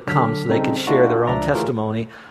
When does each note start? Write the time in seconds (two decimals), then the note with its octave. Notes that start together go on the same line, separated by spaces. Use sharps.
0.07 D3 F#3 A4 F6 B6
0.49 C#3 G3 C4 D#4 A4
0.87 A3 D4 D#4 F4 F#4
1.27 C#2 F3 D4 D5 E5 A#5
1.54 E3 A3 F4 F#4 G#4 A#4